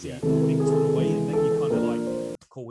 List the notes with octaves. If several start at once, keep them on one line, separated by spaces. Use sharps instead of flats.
C3 D#3 G#3 B3 E4 A4
A#4
G#4
A4
G#4
E3 G#3 B3
A4
A4
A#2 F3 A#3 D4 A#4
C5